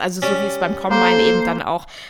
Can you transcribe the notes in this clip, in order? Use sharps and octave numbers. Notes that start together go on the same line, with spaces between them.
G3 C#4
A#3 A4 C5